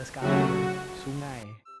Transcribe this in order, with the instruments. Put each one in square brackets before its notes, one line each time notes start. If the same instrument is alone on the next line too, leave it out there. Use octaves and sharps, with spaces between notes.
[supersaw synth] D#2 C#3 F#3 A3 F#4